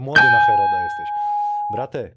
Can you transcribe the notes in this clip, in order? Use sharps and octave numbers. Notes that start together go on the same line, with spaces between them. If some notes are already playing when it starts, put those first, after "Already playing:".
G#5 G6